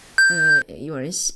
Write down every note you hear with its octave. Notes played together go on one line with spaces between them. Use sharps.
G6